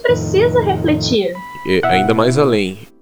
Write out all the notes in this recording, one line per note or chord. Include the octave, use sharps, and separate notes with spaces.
F2 A2 D#3
B5
B2 E4 E5 F#5